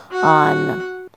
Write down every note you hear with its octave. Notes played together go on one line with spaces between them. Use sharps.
F#4 F#5